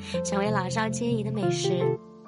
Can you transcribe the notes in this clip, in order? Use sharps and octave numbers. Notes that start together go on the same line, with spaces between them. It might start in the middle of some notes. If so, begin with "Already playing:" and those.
Already playing: F2 G3
F3 C5
C3
A3
C3
D#3 F4
G4
C3
A4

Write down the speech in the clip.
成为老少皆宜的美食。